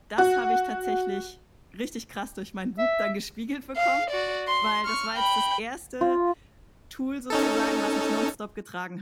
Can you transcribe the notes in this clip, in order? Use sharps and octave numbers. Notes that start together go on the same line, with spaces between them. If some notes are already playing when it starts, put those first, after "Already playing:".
F#4
E5
F5
F#4 D5
C6
C#6 F6
G5 B5
F4
C#4 D#4 A4